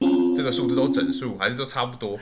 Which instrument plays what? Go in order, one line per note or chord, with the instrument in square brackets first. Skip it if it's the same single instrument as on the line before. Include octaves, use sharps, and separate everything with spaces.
[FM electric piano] C4 C#4 F4